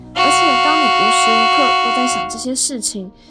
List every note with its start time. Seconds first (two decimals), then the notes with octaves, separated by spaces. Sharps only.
0.16 F#4 F5